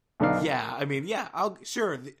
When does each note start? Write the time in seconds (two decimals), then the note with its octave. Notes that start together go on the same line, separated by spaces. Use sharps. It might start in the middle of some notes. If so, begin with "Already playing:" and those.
0.20 B1 D3 B3 D4 D#4 F5
0.37 A#4